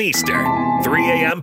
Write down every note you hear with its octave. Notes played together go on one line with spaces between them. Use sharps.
E2 B6
D6
C3 G#3 C4 C6
A5
E2 G#5
C3 G#3 C4
E2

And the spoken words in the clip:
Eastern, 3 a.m.